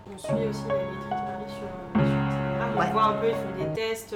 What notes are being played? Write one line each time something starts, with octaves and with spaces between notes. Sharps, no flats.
D#5
C#2 C#3 C#5
C#5
F#5
C#2 C#3
F#5
D#5
C#5
D#3 D#5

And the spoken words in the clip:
On suit aussi la laiterie de Paris sur, euh, sur Instagram. On voit un peu, ils font des tests.